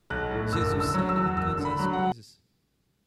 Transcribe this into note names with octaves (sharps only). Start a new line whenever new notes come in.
B1 F#6
A2
F#1 E6
D3
E6
F#3
E6
E2
F#1 E6
D3
B5
F#3
F#5